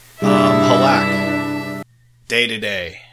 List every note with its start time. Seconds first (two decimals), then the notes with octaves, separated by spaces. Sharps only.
0.22 G2 C3 G3 D4 E4 G#4 E5